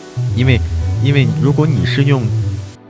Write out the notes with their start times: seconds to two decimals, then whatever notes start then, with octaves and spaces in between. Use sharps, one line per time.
0.16 B2
0.29 G2
0.43 F#2
0.55 E2
0.69 E2
0.82 F#2
0.95 A2
1.09 C3
1.22 D#3
1.35 D#3
1.49 C3
1.69 B2
2.28 A2
2.41 G2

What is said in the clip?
因为，因为如果你是用